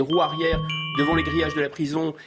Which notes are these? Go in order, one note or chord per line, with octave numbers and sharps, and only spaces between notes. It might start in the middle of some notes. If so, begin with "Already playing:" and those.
C#6 G7
D#3 F3
D7 F7 F#7
D6 A#6
E2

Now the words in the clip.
roues arrière devant les grillages de la prison.